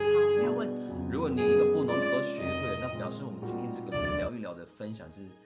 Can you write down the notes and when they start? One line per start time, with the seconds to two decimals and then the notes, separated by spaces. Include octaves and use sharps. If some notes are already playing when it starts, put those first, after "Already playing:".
Already playing: G2 D3 G3 G#4
0.36 B2 G3 B3 D4
0.87 F2 C#3 F#3 B3
1.38 F#2 D#3 G3 B3 G#4
1.89 C3 F3 G#3 C#4 F4 D5
2.39 F1 F2 C3 D#3 D#5
2.91 A#2 F3 G#3 C4
3.42 A#2 G3 C4 D#4 F#4
3.93 E1 D2 D3 F#3 D5